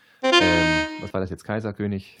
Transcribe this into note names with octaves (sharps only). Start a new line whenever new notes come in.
C4
F4
D#4